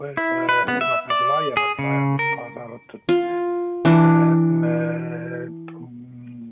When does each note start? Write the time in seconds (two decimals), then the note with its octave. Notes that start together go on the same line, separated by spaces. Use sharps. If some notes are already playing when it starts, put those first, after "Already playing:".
0.17 E4
0.49 B4
0.68 B3
0.81 E5
1.10 D5
1.57 G#4
1.79 C#3
2.19 A#4
3.09 F4
3.85 E3 D4